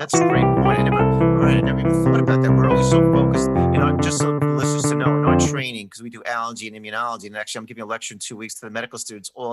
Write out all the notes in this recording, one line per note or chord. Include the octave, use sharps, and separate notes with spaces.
E3 F#4
F4
F#4
C2
G4
C2
G4
G#4
C2
G#4
C2 A4
E3
C2
C2
E3
C3
C3
C2
C5
C2 B4
E3
C2
C3
F2
D3
D3
D3
D3
D3
D3
D3
F2 C5